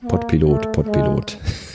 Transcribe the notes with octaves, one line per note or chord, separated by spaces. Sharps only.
B3
A#3
A#3
A3
A3
G#3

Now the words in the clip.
Podpilot, Podpilot,